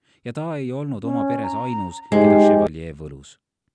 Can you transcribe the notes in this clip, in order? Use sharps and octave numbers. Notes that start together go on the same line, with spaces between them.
C#4
A#5
G#2 G#3 G4